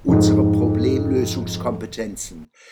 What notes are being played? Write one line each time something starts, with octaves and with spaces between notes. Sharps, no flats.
F2 G#2